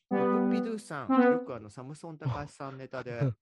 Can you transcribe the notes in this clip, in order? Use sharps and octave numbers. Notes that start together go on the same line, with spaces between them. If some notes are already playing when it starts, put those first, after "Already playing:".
G3 B3
C4
B3